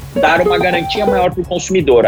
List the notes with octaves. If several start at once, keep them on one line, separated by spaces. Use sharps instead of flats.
C#5
G#5
G#4
G5
G5
G5
B4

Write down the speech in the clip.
dar uma garantia maior para o consumidor.